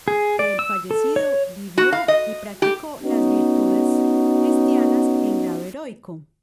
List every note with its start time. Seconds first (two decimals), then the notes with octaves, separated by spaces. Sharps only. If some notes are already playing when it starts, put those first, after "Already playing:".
0.08 G#4
0.39 D5
0.59 E6
0.91 A4
1.16 C#5
1.78 F#4
1.92 F5
2.08 D#5
2.62 G4
3.02 B3 C#4 D#4 F#4